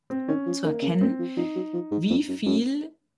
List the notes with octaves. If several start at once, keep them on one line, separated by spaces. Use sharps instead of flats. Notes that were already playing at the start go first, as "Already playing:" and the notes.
C4
D#3 C#4
F3
D#3 A#3
C#3
F#2 C4
F3
F3 D#4
F#3
F3
G#2
F2
F#2
F#2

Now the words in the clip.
zu erkennen, wie viel